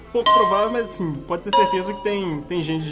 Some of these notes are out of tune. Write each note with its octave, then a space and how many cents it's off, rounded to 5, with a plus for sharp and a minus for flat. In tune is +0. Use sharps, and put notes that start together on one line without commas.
D#5 +30 C6 +0
C#5 -25 B5 -40